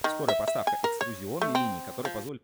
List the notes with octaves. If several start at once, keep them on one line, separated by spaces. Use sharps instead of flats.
D#3
E5
E5
G#5
A#4
C#5
A3
C4
F3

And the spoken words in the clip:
скорая поставка экструзионной линии, которая позволит